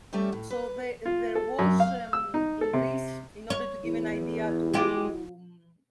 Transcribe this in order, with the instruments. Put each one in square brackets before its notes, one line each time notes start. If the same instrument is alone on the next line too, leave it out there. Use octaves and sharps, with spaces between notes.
[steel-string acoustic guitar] G3 A3 C#4 G4 D5 E5
A2
B4
[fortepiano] F4
A4
F#2
F5
E6
D#4
A4
C3
[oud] C#5
[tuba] E2 [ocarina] E4
[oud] G#3 F4 G4